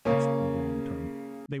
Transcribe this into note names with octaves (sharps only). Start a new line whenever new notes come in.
C#3 A#3 C#4